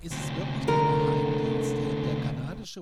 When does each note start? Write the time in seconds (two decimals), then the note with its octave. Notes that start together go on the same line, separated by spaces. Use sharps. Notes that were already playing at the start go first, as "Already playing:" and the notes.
0.11 D2 C3
0.68 D3 A#4